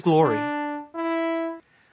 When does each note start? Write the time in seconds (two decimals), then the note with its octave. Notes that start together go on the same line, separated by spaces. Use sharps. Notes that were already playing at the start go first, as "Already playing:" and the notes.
0.22 D4
0.95 E4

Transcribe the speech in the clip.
glory,